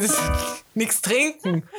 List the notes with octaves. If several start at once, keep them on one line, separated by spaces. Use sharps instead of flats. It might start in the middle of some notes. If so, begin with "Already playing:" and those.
B3 D#4 D5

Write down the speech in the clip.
Nichts trinken.